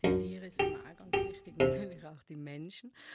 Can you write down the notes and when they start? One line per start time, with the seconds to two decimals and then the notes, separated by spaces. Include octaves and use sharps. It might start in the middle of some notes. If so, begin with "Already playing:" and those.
0.04 F#2
0.60 G4
1.14 G4
1.60 C3